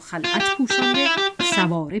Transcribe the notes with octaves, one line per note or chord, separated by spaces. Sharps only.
F4
G4
G4
G4
F4
E4
G4
F4
E4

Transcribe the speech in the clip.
خلعت پوشانده سواره